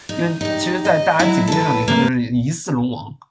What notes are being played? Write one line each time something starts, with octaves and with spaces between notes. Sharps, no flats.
D#4
D#4 G4
D#5
F#3 E4 F#4
A4 B4
A#3